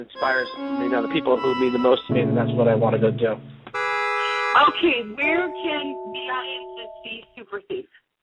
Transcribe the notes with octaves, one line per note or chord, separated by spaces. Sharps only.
C5 G#6
C#4 C#5
B5 E6
A#2 C#3 A3
G#4 B4 D6 E6
F#4 D#5 E5 A5